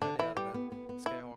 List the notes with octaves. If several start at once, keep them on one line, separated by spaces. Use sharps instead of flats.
D3 D4
E3 E4
G3 G4
B3
B3
B3
B3 E4